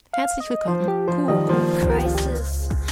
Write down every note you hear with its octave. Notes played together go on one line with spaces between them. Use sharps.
F5
D#5
F3 C5
G4
F3 C5
D#3 G3 D#5
F3 A#3 C5
A#4
G4
F4
G4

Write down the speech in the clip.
Herzlich willkommen, Kuoko. Crisis,